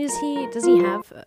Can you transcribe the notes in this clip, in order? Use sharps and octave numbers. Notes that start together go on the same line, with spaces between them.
A#4
A#4
F4
C5